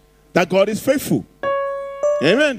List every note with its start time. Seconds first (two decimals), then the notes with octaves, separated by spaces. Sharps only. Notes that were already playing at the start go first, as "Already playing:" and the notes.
1.43 C#5
2.03 D5